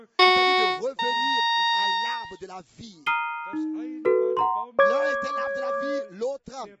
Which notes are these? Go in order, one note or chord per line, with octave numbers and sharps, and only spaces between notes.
F#4
A#5
A#5 D#6 F6 C7 D#7 G7
D#4
F#4 A4 B4
F#5 A#5 C6
C#5 D6 G#6